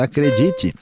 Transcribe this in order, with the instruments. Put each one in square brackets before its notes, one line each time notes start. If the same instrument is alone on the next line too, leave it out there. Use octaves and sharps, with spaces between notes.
[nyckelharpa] C5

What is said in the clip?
acredite.